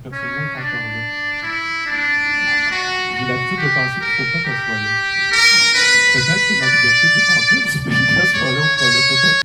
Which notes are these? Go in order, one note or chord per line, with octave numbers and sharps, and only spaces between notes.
C#4
D4
E4
D4
F#4
F#4
G4
A#4
G4
A#4
B4
B4
D5
D5
C#5
C#5